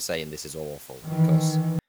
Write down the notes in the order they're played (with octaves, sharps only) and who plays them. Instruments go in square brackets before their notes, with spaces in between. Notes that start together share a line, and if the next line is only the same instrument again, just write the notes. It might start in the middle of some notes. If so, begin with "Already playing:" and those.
[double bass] D#3 E3